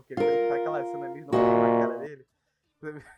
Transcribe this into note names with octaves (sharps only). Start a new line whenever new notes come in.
F4 A#4
A#2 F#4 D#5 E5